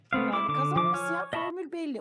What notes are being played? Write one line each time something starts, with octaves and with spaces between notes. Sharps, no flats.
A3 B3 C4 F5
E4 D6
D3 D6
F3 D6
C#5 G#5 F6
D#5 E5 A5 B5 C#6